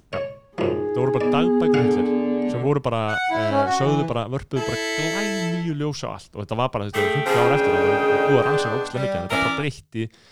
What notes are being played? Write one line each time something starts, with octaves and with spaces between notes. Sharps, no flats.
C#5
F#2 F3 D#4 G#4
B3 D5
D3 F5 F#5
F#5
E4
C#4
F#4
E3
E4 A4
A3 G#4 G5
C#3 F3 A#3 G#4
D2 D3 D#3
G#3 B3 D4
G3
E3 C#4 A#4 D5